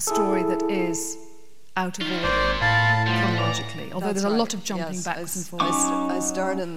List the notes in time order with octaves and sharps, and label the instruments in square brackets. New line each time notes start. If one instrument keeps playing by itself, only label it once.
[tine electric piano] E4 G#4 A4
[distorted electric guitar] G3 F4 [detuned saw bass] D#4 [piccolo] C#6
[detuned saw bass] G#1 [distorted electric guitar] A#2 [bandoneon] C5 D5
[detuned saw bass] A2 [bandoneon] F5 A5 B5 [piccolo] A6
[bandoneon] F3 F4 [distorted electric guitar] G3 [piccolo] F#5
[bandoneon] E3 D5 [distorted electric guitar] A#5
[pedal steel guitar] F#3 C#4 D#4 C#6 D6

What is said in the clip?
story that is out of order chronologically, although That's there's a right. lot of jumping yes, backwards I, and forwards. I, st- I start in